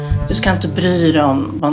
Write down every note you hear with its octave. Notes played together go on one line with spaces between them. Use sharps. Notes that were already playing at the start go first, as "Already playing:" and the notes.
Already playing: D3
G2
B2
A2
G2
C3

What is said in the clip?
du ska inte bry dig om vad